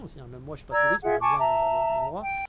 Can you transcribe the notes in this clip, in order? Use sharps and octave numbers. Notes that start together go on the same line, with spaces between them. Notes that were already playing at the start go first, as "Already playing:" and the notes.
D5 A#5 E6 G#6
F4 G#4 E5 F#5
G#5 A5 C#6 D6
E5 A5 A#5
G5